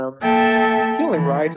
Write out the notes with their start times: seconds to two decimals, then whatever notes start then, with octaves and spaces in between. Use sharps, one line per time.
0.21 A#3 A4 E5 G5 A5
1.11 E3